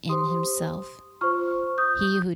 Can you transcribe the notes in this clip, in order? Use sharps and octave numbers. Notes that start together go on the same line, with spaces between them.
G4 C5 C6 D#6
F4 C5 C#6 F6
D#6 G6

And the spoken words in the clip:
in himself. He who